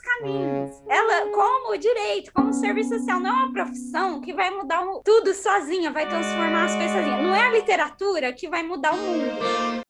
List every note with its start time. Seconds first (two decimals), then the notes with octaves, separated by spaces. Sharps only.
0.21 C#3
0.86 G#4
2.38 B3 C#4
6.01 G#3 F#4 D5
8.92 A#3 D#4 C5
9.41 A3 F4 D6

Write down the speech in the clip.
caminhos. Ela, como o direito, como o serviço social, não é uma profissão que vai mudar tudo sozinha, vai transformar as coisas sozinha. Não é a literatura que vai mudar o mundo.